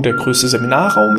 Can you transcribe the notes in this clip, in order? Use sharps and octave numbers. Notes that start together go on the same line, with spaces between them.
F6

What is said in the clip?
der größte Seminarraum